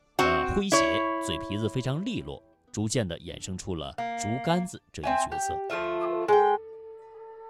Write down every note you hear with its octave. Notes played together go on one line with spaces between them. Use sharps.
C4 F#4
E4 C#5
A#3
C4 E5 G#5
G4
F3 A3 F4 E5
G#3 G5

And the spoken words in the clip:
呃，诙谐，嘴皮子非常利落，逐渐的衍生出了竹竿子这一角色。